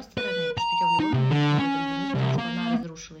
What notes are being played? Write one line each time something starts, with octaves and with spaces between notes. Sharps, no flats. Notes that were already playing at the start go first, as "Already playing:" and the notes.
B4
A#5
D#4
C3
D3
C#4
C2
A#3